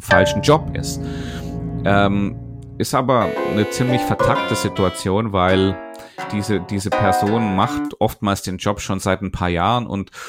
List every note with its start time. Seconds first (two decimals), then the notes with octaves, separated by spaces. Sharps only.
0.11 A#1 E2 C#3 D5 A5 G6
3.21 B3 A4 E5
3.36 C#4 F4 G#4 C5 F#5
3.87 D4 D5 G5
4.19 C#3 E3 B4 C5 C6 D6
4.35 F#2 C#4 F4 D#5 B5 D7
4.75 E4
5.48 A#3 C#4 E4
6.18 F2 G#2 C#3 F#3
6.92 B3 D#4 F#4 C5 D#5 G5
7.26 C3 E3 G#3 B3
7.63 D3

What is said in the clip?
falschen Job ist. Ähm, ist aber eine ziemlich vertackte Situation, weil diese, diese Person macht oftmals den Job schon seit ein paar Jahren und,